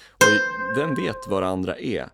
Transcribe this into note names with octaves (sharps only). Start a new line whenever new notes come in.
C5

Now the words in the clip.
Och vem vet vad det andra är?